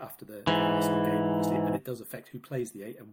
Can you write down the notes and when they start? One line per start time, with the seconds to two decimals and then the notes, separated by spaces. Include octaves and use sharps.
0.47 G#2 E3